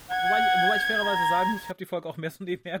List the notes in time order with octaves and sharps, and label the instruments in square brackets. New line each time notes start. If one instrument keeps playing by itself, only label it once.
[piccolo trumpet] F#5 [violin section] G#6
[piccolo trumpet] A#5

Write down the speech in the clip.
Wobei ich, wobei ich fairerweise sagen muss, ich habe die Folge auch mehr so nebenher